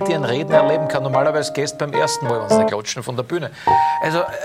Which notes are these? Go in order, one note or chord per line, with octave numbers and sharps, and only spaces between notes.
G3
C#4 D#4 G4 D5
D#5 F5
A#4
D4 C#5
A3 C5
G5 A#5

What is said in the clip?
die ein Redner erleben kann. Normalerweise gehst beim ersten Mal, wenn sie nicht klatschen, von der Bühne. Also, äh,